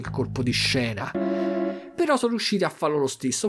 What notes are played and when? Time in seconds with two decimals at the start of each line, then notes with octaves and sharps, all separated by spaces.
0.06 G#1
1.15 G3 C#4 E4 F4